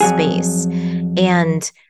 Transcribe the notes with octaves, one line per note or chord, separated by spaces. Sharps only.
F2 F#3 G#4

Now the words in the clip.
space. And